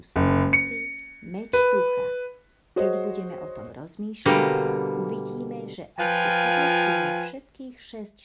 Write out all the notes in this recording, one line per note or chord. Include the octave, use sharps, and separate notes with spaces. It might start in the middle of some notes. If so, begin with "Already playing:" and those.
F#1
C#7
B4
F#4 G#4 C5 C#5 D#5
B2 D3 G3 A#3
F3 F4 B4 G5 G#5